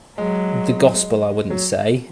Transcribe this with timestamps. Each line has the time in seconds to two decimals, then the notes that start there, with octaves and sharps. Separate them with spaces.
0.18 F#3 G#3
1.50 F#3